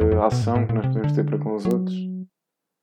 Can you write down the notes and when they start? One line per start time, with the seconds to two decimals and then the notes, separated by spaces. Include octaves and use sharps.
0.01 E2
0.12 F2
0.32 B2
0.42 G#2
0.55 A2
0.69 A#2
0.84 C3
1.04 D3
1.65 F#3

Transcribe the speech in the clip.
ação que nós podemos ter para com os outros.